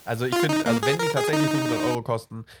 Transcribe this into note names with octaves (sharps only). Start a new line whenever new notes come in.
F4
D#4
A#3
G#4
A#4
G#4
D#4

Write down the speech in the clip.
Also ich finde, also wenn die tatsächlich 500 Euro kosten,